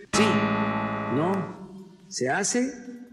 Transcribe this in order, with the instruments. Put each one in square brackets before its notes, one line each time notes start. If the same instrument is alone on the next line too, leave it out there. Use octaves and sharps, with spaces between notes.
[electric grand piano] A1 G#3 A3 E6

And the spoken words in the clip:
Sí, no, se hace